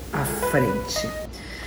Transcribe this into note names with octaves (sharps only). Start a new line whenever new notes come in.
C#2
B4
D#5